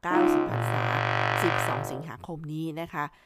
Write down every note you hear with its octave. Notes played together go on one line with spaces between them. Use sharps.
C#2 D#4 F4
G1 A#2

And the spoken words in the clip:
90 พรรษา 12 สิงหาคมนี้นะคะ